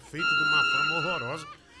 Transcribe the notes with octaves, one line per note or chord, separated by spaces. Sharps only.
E6 F6